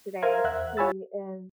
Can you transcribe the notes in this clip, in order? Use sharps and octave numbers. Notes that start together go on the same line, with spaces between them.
A#4 C5 E5 F5 A#5 G#6
E2 E5 F#5 F#6
F4 C#5 G#5 B5 E6 A6